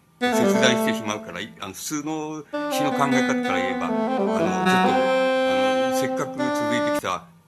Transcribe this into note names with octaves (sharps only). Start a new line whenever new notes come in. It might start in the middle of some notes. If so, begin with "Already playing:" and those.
B3
A3
G3
A3
D4
C4
B3
B3
B3
C4
B3
A3
C4
G3
A3
E3
F#3
F#3
C4
D4